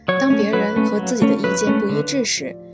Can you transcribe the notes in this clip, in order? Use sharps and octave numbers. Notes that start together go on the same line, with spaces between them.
F#3 C#5
A3 C#4
F#3 B4
A3 C#4
F#3
A3 C#4
F#3 B4
A3 C#4
D3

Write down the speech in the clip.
当别人和自己的意见不一致时，